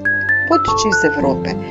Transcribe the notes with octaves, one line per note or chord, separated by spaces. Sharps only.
G#6
A6
E6
C#6
F#6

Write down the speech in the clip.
Potiče iz Europe,